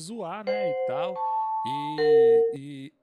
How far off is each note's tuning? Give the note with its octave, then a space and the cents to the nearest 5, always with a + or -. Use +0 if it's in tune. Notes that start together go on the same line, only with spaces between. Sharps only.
C5 -10 F#5 +0
A5 +0 C#6 +0
A#4 -30 F#5 +0